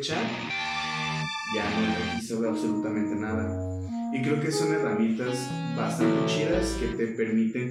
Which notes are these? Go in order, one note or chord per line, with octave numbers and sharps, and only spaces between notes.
B1 A#2
D#2 G5 A5 D6
F2 G5
D#4
F#2
A#3
G#4
C#4
E3
D2 A2 F#3 E4
A1 G3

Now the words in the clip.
chat, ya no hay registro de absolutamente nada. Y creo que son herramientas bastante chidas que te permiten